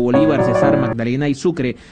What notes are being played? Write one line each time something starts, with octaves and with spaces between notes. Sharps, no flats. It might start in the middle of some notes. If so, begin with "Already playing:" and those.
A2 C#5
F#3 D5
D5
A2 C#5